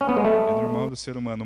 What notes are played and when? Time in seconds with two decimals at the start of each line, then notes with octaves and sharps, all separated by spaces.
0.01 C#4
0.09 B3
0.17 G#3
0.25 A3